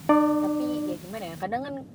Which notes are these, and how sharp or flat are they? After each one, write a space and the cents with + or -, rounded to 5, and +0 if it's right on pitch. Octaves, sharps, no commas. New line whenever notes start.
D4 +45 D5 +0